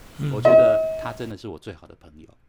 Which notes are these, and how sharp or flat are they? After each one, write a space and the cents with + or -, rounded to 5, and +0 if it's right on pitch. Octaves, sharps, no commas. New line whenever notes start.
D#5 +45